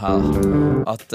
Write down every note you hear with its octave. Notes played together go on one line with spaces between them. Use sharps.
G2
D2
G2
D3
C3